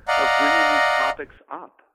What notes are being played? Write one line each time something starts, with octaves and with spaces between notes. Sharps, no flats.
D5 D#5 F5 F#5 A#5